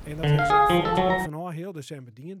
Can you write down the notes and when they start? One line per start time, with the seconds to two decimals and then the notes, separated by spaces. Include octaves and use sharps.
0.23 D3
0.39 F5
0.50 G#4
0.70 F3
0.85 A4
0.97 F#3
1.10 A#5